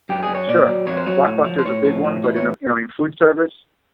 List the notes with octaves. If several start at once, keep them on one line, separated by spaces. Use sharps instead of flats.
F#2 G4
G#4
F#2
C#5
A#2 D5
F#3
F2 C#5
C5
F#3 C#5
A2
F3
C5
A2 C#5
F3
A2
E3
C#5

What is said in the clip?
Sure, Blockbuster is a big one, but in you know in food service,